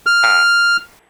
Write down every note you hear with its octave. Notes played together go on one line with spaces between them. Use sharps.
F6